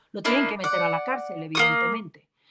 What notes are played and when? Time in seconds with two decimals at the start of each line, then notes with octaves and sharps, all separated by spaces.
0.24 A#3 D4 E4 D#5
0.64 D5 F#5
1.55 A#3 F#4 D#6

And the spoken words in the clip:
Lo tienen que meter a la cárcel, evidentemente.